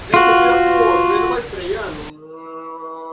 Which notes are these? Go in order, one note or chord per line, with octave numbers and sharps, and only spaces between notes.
F4 F#4